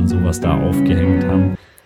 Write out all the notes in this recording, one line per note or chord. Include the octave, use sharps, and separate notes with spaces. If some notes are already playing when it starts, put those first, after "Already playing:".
Already playing: G2 F#3 A#3
F#4
F#2 C#3 E3 G3 G4
C#4
B3
G2 D3 F#3 C#4
B3
C#4